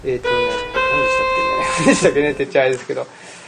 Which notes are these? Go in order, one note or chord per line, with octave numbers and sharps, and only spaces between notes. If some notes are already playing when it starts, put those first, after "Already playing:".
B4
C5